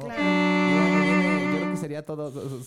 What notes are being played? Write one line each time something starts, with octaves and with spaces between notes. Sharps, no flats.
F#3 D4